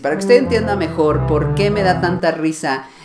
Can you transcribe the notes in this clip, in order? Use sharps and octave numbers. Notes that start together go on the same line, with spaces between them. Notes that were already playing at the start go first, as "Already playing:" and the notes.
G3
F2 C3 F3
E3
C2 C3 E3
D3
F2 C3 E3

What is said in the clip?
Para que usted entienda mejor por qué me da tanta risa